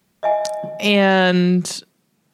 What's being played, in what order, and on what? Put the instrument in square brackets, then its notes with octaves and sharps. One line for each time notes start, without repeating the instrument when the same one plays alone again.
[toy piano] D#5 E5 G#5